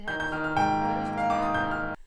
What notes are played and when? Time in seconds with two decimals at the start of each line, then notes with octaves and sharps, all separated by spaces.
0.07 D#3 G6
0.20 G6
0.32 D#3 F6
0.44 F6
0.57 G#2 G5
0.81 A#3
1.06 A#3
1.18 F5
1.30 D#3 D6
1.42 D#6
1.54 G#2 G6
1.71 F6